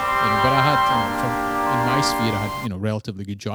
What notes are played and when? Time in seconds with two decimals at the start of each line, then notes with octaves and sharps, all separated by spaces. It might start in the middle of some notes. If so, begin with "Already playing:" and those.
Already playing: G3 C4 G4
0.09 C6
0.87 A#3 D4 G4
1.68 C6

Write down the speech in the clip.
you know. But I had, you know, from in my sphere, I had, you know, relatively good job.